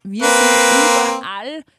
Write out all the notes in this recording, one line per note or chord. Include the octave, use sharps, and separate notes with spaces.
A#3 C4 B4